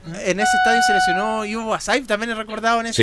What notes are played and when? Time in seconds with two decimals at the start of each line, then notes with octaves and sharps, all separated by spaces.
0.40 F#5